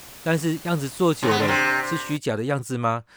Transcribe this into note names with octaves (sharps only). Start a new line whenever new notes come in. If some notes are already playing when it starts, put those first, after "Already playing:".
G#2
B3
D3
C3